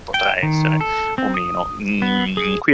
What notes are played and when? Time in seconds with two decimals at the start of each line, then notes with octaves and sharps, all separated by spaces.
0.14 G5
0.43 D#3
0.81 A4
1.18 C4
1.34 D#6
2.02 B3
2.37 G#4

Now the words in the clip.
potrà essere o meno. Mm, qui